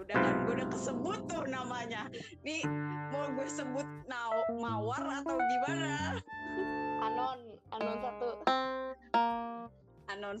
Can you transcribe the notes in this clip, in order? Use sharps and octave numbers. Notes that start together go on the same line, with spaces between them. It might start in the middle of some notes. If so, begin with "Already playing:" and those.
B1 G#2 C3 F4 B4
D3
E5
A#3
A2
C#4
E4
F#5
C#3
F#2
D2 A5
G#3
C4
A#3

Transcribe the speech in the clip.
udah kan gue udah kesebut tuh namanya. Nih mau gue sebut now mawar atau gimana? Anon, Anon satu. Anon